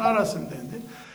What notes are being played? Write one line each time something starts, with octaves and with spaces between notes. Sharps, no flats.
F#5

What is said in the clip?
arasın dendi.